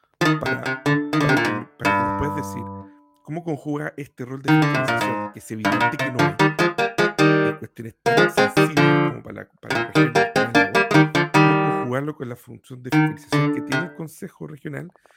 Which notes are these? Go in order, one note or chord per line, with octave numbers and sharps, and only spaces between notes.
F3
D#3
C3
C3
D3
D#3
D3
C3
A#2
G#2
G2
D#3
D3
C3
A#2
G#2
G2
G#2
A#2
C3
D3 F3
D#3 G3
F3 G#3
G3 A#3
F3 G#3
D#3 G3
A#3
F3 G#3
G#3 C4
D#3 G3
D3 F3
C3
A#2
D#3 G3
G3 A#3
G#3 C4
A#3 D4
G3 A#3
G#3
D#3 G3
D3 F3
D#3 G3
D#3
D3
C3